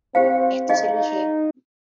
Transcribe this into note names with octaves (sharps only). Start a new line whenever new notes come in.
C4 G4 C5 F5
D#4 G#4 D#5 F5